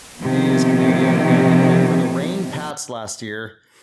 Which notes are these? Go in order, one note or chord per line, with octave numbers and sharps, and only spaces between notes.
C3 D#3 F3 B3